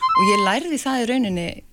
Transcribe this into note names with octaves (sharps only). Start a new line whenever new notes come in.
C6
E6
C6